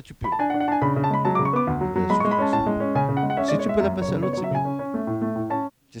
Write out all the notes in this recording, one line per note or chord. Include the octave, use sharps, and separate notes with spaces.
B5
A5
D4 G#5
F#5
D4
F#5
D4 G#5 A5
C#3 B5
C#3
A5
G#3 B5
F#3 A5
D6
C#3
C#6
B3 D6
D2
F#3
F#3
G#3 B5
C#6
G#3
B5
C#4 A5
A2 A5
G#3
C#4
C#3 G#5
C#3
F#5
G#3
F#5
C#4 E5
D5
G#3
C#5
G#3 E5
F#2 E5
F#2
C#5
C#3
B3 C#5
C#5
F#3
E5
C#3 G#5
C#4
C#4
A3
A2
A3
A2
C#4 A5